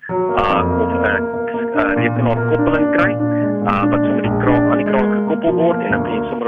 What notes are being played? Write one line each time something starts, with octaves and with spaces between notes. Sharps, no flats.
F#3
A#3
F2
A#3
A#3
A#3
A#3
A#3
D4
A#2
A#2
A#3
D4
D4
A#2
D4
G#3
A#2
D4
G#3
A#1
D4
G#3
G#3
A#3
A#3
F3
A#3
D2
A#3